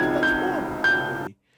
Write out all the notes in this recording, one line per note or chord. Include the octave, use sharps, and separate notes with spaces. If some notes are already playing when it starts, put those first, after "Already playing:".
Already playing: C#2 C#3 F3 C4 D#4 G#6
G6
G6